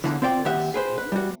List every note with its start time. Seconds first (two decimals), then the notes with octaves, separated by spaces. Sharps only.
0.04 E2 D3 E3
0.22 C4 F4 D5 E5 G5
0.45 D#2 D#3 G4 E5 F#5
0.74 G#4 B4 C5
0.98 B4
1.12 G3 F#4